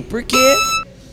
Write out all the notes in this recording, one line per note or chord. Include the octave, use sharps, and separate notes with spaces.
E6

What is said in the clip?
Porque